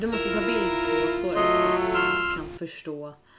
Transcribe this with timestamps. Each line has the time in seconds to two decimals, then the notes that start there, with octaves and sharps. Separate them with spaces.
0.12 E4 F4 A#4
1.36 F#3 A3 D#5 C6
1.94 C6 E6 F6